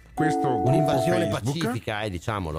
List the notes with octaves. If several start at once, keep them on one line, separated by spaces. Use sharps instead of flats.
C#4 E4 A4 F#5
F#5
E5
F#5
E5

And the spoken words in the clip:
Questo gruppo Un'invasione Facebook pacifica, eh, diciamolo.